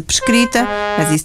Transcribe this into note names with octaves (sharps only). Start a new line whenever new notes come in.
C5
G#3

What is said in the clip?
prescrita, mas isso